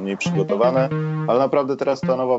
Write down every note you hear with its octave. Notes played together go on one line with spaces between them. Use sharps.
F3
D#3
G#3
F3
D#3
D#3
F3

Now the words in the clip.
mniej przygotowane, ale naprawdę teraz ta nowa